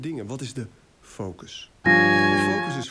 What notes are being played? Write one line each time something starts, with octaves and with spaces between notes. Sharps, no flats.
G2 F3 C#5 G#5 A#6